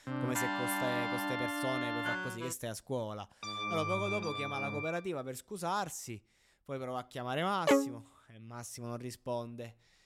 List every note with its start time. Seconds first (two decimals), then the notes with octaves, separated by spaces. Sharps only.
0.07 C3 D4
0.35 G3 F5 A5 C6
2.05 F#3
2.40 E3
3.43 G#2 D6
4.22 D6
7.67 C#4 G#4 C#5